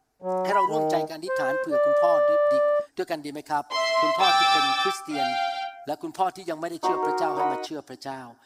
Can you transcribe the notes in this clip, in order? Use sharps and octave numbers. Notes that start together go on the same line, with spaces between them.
F#3
B5
D#3
C5
D5
E5 C6
G5 D6 E6 A6
F5 G5
D#4 F#4 C5 A#5
A#4
D#4 D#5 F#5 B5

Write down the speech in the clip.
ให้เราร่วมใจกันอธิษฐานเผื่อคุณพ่อด้วยดีด้วยกันดีไหมครับคุณพ่อที่เป็นคริสเตียนและคุณพ่อที่ยังไม่ได้เชื่อพระเจ้าให้มาเชื่อพระเจ้า